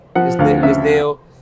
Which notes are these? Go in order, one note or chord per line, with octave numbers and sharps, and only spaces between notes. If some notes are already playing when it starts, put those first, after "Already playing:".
F3 F#5
D2 F5
C#3 E5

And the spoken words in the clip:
les, les dio,